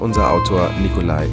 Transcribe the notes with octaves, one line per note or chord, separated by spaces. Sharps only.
C5 C6
E4 G#4